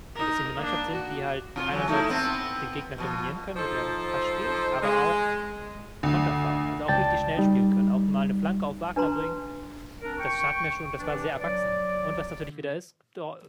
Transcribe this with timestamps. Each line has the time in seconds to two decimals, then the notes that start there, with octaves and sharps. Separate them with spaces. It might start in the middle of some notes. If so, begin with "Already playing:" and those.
0.15 D#4 A#4
0.57 A#3 D4
0.92 F#4
1.56 C3 F4
1.72 E3 F#3
1.88 A3 D#4 E4
2.10 B3 C4
2.98 B2 F3
3.56 F3 D#4 A4 C5
4.82 G#3
6.03 D2
6.88 C#2 D5 G5 A5 A6
7.37 G3 D#4
8.96 D4 B4 A5 A#5 C6
10.02 C4 D4 A#4
10.18 G5 C#6
10.97 E3 D4
11.40 F#3 D5